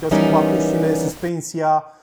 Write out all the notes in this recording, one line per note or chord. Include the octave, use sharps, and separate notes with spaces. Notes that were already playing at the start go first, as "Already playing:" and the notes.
E3 G3 B3 C#4 D#4 A#4